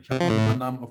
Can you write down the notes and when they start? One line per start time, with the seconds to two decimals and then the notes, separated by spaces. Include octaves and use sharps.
0.11 C3
0.21 F3
0.30 A2